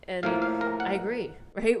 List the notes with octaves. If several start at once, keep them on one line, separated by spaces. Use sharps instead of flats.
A2 F3 A#3 F5
F5
A#4
F#5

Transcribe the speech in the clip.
and I agree. Right,